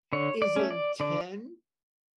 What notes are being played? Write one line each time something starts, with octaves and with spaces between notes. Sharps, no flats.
D3 C#5
D5
A3 C#4
D5
D3 D5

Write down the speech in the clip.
is in 10,